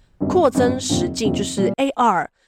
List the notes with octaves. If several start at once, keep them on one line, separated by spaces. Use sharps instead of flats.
G#1 F#2 D3 G3 B3
G#1 F#2 D3 G3 B3
F1 D#2 D3 F3
F1 D#2 D3 F3
A#2 G3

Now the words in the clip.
扩增实境，就是 AR。